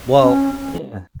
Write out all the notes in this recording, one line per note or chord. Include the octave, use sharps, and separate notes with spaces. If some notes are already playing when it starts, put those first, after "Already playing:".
C#4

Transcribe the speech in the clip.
Well,